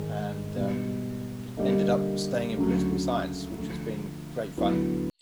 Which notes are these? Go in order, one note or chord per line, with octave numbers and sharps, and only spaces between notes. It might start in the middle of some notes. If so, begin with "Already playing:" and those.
Already playing: G#2 D#3 G#3
B2 G3 B3 D#4
D3 G3 A#3 D#4
D2 C#3 F#3
D3 F3 A3
D2 D3 F#3 B3 E4